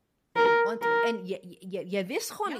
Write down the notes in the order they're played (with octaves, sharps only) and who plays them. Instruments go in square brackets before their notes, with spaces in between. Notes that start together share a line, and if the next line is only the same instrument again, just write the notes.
[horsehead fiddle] A#4
A#4